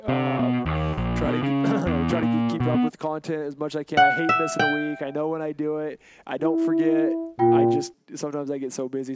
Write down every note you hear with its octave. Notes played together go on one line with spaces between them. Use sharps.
C3
B2
D#2
A#1
B2
C#3
E2
A#2
A#2
B2
B3
F#5
E5
G5
E4
A#2 F4 G5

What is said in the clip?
Um, try to try to get, keep up with content as much as I can. I hate missing a week. I know when I do it, I don't forget. I just sometimes I get so busy.